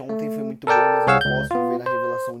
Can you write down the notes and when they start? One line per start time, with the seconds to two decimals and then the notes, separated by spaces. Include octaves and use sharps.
0.09 A3
0.67 A4 A#4 D5 G5 A5
1.07 C2 G#4 C#5 F5 F#5 E6
1.21 C#2 G6
1.51 B3 F4
1.86 C5